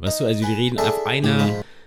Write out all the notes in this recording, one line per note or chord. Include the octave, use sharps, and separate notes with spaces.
D#4
B4 G#5
D4 E4 G#4 A4 E5 A5
G4
G#2 F3 F4 B5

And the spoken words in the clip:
Weißt du, also die reden auf einer,